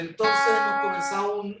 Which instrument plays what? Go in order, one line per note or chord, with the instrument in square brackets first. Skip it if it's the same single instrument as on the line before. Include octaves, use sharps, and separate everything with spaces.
[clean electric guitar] C#4